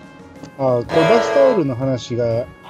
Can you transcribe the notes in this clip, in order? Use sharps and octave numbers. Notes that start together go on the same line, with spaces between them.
E2 A2 A#3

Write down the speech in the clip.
あこれバスタオルの話が